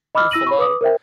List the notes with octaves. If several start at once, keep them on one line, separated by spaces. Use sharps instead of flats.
D#5 B5 D6 E6 F6
E4 E6 A#6 D#7 F#7
C#5 B5 C#6
B4 D6 D#6
A#4 C5 E5 G5